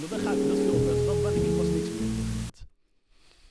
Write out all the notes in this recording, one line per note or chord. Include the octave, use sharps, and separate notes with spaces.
D#1 G#4
E1 B2
D2 A2 F3 A#3
A#1 A3